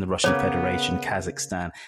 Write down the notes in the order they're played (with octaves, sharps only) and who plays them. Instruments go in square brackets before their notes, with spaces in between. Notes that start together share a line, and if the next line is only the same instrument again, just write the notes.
[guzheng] C#3 A#3 G#4 [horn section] B3 [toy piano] C#5